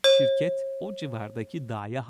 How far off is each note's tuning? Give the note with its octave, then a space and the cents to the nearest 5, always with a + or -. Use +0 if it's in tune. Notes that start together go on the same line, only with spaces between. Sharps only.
C#5 -45